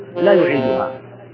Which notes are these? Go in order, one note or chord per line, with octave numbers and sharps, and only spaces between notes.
F3
C3